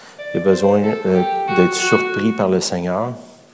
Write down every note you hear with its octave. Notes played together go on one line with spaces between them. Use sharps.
D5
C5
A4
G4
F#4
F#4